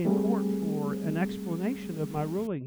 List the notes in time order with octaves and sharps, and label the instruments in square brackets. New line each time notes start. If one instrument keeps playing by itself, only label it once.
[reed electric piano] G3 A3 A#3 C4 G#4 A4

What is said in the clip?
in court for an explanation of my ruling?